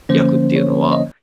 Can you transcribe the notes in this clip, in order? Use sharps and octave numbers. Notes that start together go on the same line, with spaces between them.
D3 F3 A#3 C#4 C5
C#5
D#5